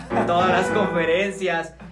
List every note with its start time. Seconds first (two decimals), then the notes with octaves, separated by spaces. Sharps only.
0.10 A#2 G3 A#3 C#4
0.39 A2 E3 G3 B3 F#4
0.49 A#4
0.58 B4
0.69 A2 E3 G3